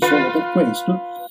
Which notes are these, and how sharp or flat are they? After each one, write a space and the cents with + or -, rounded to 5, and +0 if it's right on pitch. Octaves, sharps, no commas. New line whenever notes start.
F4 +15 B4 +5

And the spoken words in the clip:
solo per questo,